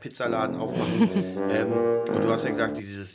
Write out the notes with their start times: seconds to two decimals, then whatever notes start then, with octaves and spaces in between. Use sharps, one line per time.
0.24 F1
0.68 B1
1.03 F#2
1.35 G2
1.69 A#2
2.07 G#1
2.42 D2